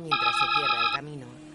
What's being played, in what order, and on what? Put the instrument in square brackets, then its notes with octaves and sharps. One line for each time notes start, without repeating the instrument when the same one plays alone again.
[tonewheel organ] G#5 D#6 E6